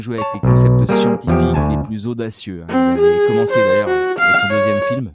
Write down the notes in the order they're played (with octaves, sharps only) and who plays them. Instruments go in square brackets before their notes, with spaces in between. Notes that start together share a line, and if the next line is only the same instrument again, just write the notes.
[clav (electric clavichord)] C#5 A5
B1 B2
G3 A#3 G#4 A#4
E2 F3 G4
D2 G#5 A5
[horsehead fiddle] C4
G#4
C5
F#4
F5
C#5